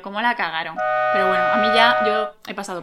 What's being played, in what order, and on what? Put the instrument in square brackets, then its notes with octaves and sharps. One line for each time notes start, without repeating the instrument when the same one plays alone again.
[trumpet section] D#5 F#5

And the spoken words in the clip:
cómo la cagaron. Pero bueno, a mí ya, yo he pasado